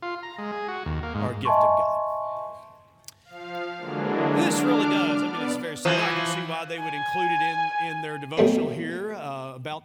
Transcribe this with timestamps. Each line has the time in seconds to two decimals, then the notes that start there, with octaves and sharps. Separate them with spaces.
0.02 F4
0.23 A#5
0.38 G#3
0.52 G#4
0.68 F#4
0.86 D#2
1.03 A#3
1.15 G#2
1.45 D#5 E5 G#5 A5 C6 C#6
3.25 F3 F5
3.78 D3 E3 F#3 G#3 A#3 D4
4.43 D4 D6 F6
5.15 B3 D5
5.85 E3 F3
6.80 G#5
8.37 B2 G3 A3 A#3 C#4